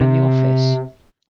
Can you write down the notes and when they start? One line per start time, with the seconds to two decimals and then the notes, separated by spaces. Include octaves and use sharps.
0.01 C3